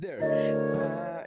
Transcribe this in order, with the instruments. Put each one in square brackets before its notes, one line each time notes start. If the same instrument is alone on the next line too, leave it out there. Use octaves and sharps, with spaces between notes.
[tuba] D2 [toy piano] E4 D#5 [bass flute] A#4 [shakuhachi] C#5